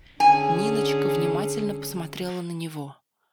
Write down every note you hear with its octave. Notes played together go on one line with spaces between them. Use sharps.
D3 C#4 G#4 G#5